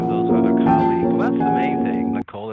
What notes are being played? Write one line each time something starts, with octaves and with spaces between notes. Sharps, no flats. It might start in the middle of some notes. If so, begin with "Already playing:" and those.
Already playing: F3 A#3 C#4 E4 F#5
A#3 C#4 E4
F3 G5 A5
A#3 C#4
F3 F#5 G#5
A#3 C#4